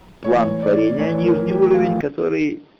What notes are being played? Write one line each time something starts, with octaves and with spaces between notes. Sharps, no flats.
A2 E3 C#5
D5
A2 E3 C#5
A#4
G4
A2 E3 F4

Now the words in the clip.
план творения, нижний уровень, который